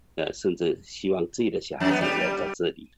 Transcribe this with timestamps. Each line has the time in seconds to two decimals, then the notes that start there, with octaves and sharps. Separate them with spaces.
1.80 F2
1.91 B3
2.01 G3